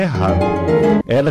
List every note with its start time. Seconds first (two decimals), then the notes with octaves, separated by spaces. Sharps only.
0.15 F#3
0.28 F2 A2 C#4 D5
0.41 F4 G#4 G#5
0.56 C#4
0.68 D2 A3 F4 A#4
0.83 G#3 C#4 D4 E4 G#4